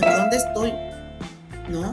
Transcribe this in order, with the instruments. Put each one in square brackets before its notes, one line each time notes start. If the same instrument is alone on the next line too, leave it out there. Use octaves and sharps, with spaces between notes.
[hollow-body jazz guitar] E5 F5